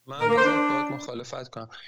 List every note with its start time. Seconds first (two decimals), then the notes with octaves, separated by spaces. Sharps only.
0.21 A#4
0.29 A#3
0.36 C5
0.44 D4